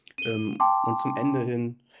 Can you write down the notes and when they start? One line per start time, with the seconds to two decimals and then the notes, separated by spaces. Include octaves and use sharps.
0.18 D#7 G7
0.60 G5 A5 C6 D6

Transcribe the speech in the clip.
Ähm, und zum Ende hin